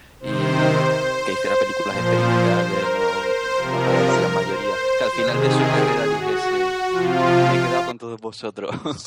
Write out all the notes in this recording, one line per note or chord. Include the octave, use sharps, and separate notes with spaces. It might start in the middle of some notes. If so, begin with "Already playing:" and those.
C3 D#3 C5
A#2 F3
A#4
C5
C3 F3 A#4
C5
C3 D#3 G#4
F#4
C3 F3 F4